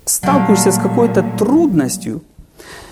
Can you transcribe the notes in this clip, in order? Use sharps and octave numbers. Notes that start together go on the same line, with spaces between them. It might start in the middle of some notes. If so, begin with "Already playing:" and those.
A#2 D3 D#3 F#3 G3 F5